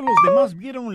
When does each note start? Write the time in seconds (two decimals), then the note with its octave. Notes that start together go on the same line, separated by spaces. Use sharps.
0.07 A#5
0.17 D6
0.27 C#5